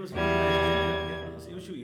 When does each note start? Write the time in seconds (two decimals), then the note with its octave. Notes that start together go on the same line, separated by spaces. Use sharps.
0.14 E2 G3 G#6